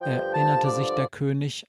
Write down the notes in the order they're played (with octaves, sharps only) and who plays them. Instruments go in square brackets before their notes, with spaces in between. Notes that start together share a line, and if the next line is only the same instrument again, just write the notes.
[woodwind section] G2 D3 F3 [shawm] G5
[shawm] A5
D5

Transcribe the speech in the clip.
erinnerte sich der König